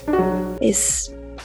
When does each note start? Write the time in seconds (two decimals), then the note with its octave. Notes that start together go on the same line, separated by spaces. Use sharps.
0.08 D4
0.13 F#4
0.19 F#3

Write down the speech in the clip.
Es,